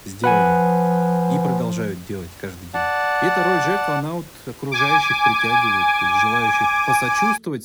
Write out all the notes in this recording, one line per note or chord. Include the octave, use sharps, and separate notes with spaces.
F3 B4 F#5 G#5
D5 F#5 A5
G#5 D6